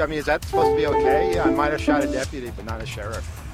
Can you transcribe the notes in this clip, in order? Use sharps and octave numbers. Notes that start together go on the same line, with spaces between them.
G4
A4
A4
G4
E4
D4